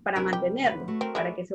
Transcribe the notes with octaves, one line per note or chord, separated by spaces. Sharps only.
C3 D4 E4 A#4 G#5
G3 G4
D2 F#3 B4
A3 F#4
C4 A#4
G#3 E4 B4 D5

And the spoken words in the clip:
para mantenerlos, para que se